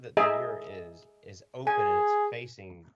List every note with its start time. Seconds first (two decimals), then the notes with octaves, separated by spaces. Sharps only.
0.17 G#4 D#5 E5
1.67 G#4 G#5